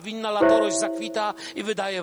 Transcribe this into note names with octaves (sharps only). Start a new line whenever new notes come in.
E4 G4 C5 C#5 E5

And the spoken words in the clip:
winna latorość zakwita i wydaje